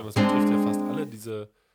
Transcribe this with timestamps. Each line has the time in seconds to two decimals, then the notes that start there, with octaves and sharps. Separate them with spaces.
0.16 G#3 C4 D4